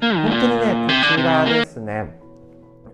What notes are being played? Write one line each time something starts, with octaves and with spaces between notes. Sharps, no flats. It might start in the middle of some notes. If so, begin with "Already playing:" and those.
A#3
D#3
G#2
A#2
C3
D3
C3
A#3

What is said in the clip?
本当にねこちらですね